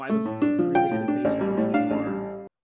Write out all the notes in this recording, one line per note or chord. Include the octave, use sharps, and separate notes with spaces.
A3
A2
D4
F3
F4 G5
A2
D4
A1
G3
A2
D4 F5
A1
G3